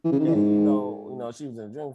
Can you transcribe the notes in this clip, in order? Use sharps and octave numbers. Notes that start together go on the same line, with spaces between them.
E3
C#3
D#3
E3
G#2